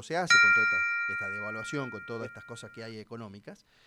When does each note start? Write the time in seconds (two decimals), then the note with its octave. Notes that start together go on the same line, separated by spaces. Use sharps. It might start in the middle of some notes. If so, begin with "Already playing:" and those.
0.30 F6 A#6 D7